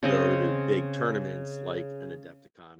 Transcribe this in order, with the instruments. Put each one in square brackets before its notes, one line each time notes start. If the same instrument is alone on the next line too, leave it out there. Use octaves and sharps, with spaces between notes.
[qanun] C#3 C4 D#5